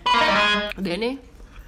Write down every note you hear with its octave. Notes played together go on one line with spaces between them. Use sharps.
B4
A#3
D#4
G3
G#3